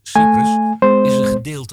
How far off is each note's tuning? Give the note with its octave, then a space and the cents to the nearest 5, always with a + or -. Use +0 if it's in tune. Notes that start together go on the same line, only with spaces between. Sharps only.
A3 +0 G#5 -5
G#3 +0 B3 +45 C5 +0